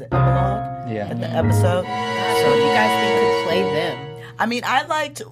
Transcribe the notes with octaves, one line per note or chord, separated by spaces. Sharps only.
C2 F4 C5 D#6 G#6 A6
C#6
G#2 A#3 B6
A2 A#4 C#5 F#5 B5